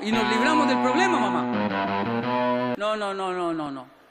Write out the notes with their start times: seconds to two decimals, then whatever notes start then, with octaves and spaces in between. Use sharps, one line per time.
0.13 B2
1.53 G#2
1.70 G2
1.87 G2
2.05 A#2
2.23 B2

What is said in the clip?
Y nos libramos del problema, mamá. No, no, no, no, no, no.